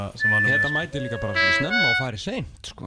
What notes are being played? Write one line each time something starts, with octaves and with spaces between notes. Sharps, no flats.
A6
C#5
E4
F#5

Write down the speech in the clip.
að, sem hann er Þetta mæti líka bara svolítið snemma og færi seint sko.